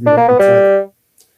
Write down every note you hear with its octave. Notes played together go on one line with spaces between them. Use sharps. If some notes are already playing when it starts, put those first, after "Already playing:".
D4
A#3
B3
G3